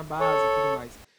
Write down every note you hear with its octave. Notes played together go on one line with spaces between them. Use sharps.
A4 C#5